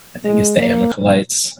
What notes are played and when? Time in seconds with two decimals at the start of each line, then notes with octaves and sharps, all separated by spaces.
0.24 G#3
0.58 A#3